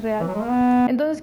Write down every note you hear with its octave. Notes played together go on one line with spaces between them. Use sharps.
E3
F#3
G#3
A#3
B3